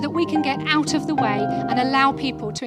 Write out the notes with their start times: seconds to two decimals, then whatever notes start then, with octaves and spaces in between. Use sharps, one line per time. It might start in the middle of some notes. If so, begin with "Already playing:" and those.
Already playing: A#1 G#2 D#3 A#5
0.15 C6
0.25 G3
0.35 G5
0.56 D#3
0.87 C#2
1.18 C3 G5
1.38 F5
1.49 C#2
1.60 F5
1.71 G5
1.80 A#3 F5
2.11 D#2
2.43 D#3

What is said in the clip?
that we can get out of the way and allow people to